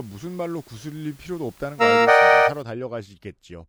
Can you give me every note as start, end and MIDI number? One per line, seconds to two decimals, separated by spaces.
1.80 2.04 58
1.80 2.04 70
1.80 2.04 77
1.80 2.04 82
1.80 2.04 88
2.07 2.46 70
2.07 2.46 74
2.07 2.46 75
2.07 2.46 78
2.07 2.46 79